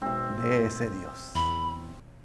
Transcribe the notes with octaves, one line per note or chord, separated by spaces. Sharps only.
G#2 B2 C4 E5
E2 B5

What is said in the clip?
de ese Dios.